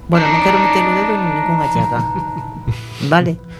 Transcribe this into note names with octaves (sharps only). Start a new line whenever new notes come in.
D4 D#4